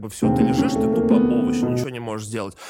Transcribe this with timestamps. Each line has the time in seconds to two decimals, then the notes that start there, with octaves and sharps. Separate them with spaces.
0.22 E1 D#2 C#3 C4
0.40 C4
0.58 C#4
0.75 A3
0.92 A#3
1.10 B3
1.63 B2